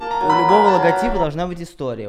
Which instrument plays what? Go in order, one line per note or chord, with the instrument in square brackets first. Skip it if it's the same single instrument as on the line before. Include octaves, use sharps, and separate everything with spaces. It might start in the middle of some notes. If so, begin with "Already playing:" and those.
Already playing: [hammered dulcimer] A#3 [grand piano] A5
[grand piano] A#5
[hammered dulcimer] F#3
[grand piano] B5
[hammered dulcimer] A#3 [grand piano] B5
[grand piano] A5
[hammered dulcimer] F#3
[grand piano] A#5
[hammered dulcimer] F#3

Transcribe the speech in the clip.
у любого логотипа должна быть история.